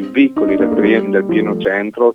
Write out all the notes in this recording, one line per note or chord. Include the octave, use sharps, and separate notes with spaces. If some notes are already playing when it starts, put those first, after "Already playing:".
Already playing: C4
D#4
D4
A#3
A3
G3
F3
A3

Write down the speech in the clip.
vicoli del, del, pieno centro,